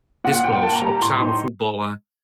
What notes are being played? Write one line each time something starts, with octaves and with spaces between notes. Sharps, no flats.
A#2 F#5
A#2 G5
A#3 A5
A#5
G3
A2 C6
D#4